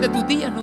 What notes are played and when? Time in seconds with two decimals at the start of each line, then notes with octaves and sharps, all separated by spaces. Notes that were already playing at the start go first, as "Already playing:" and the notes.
Already playing: D2 D3 F#3 B3
0.14 G5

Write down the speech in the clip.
de tus días no